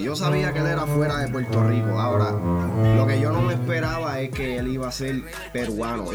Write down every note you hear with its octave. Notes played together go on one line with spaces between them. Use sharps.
D3
D3
D3
B2
A2
G#2
F2
A2
B2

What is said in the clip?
Yo sabía que él era fuera de Puerto Rico. Ahora, lo que yo no me esperaba es que él iba a ser peruano.